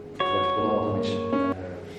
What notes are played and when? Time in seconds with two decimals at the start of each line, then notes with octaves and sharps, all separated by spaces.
0.20 F#4 C#5
0.58 A#3
0.95 A#3
1.33 C#4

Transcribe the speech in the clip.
vakit bulamadığım için, e,